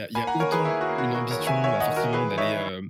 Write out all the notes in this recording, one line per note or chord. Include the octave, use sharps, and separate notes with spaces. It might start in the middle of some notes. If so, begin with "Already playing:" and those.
A#3 G#5 B5
F#5 A#5
D#3 A#4 C#5
G#4 B4
A#3 E4
F#4
A#3
F#4
A#3 F#4
A#4 C#5
D#3
E5 G#5
D#3 C#5 E5
D#5 F#5
D#3
F#4 A#4
E3 G#4 B4
D#4 C#5 E5